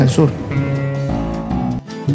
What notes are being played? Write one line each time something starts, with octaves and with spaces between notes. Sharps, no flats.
C#3
A1
B1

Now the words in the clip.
el sur.